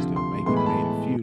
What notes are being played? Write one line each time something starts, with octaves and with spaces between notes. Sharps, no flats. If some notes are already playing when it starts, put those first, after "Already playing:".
Already playing: D2 C3 F3
C6
A2 E3 G#3 B3 C6
B5
A5